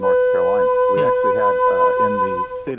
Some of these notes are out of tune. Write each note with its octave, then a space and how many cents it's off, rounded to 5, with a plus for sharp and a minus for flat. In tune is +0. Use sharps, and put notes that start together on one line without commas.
B4 +30